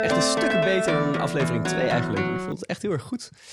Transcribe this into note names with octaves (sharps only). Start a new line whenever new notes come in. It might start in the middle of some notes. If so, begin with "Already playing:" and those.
Already playing: A3
C4 D5
A3
E5
A3
E2 D5
E2
E2
F#3
E2
F#3